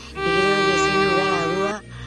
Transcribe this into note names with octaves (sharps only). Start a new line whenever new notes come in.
D#3 G4